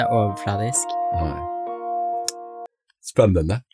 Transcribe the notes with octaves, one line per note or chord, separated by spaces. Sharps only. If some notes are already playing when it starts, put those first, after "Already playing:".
Already playing: A#3 D#4
C6
D#4
C#6
F4 A#5
A#5
F4 C6
A#3 C#6
A#3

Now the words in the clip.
det er overfladisk. Nei. Spennende.